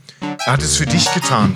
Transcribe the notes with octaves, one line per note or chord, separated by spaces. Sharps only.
D3 F#3
E5 G5 G#5
D2
G2 A#2
A#4 C#5 D5 F#5 A5 A#5
G3 C#4 D#5 A#5 D#7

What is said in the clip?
Er hat es für dich getan.